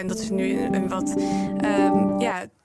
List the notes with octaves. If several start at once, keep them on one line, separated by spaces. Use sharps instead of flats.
A3
A3
C4
G4
G3
G3
D4
G4
G3
G3
D4
G4
G3
G3